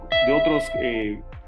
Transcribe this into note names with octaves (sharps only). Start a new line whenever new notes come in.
E5